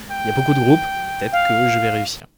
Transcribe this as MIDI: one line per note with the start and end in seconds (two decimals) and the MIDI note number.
0.12 1.49 79
1.32 2.03 77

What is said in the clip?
Il y a beaucoup de groupes. Peut-être que je vais réussir.